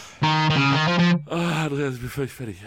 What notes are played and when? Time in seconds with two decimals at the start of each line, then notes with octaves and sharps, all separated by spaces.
0.23 D#3
0.50 D#3
0.56 C#3
0.71 D#3
0.88 F3
0.99 F3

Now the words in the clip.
Ah, Andreas, ich bin völlig fertig.